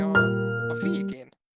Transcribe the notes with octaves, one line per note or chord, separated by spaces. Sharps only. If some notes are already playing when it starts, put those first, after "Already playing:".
Already playing: G3
A#2 F6
A#3
A#3
G3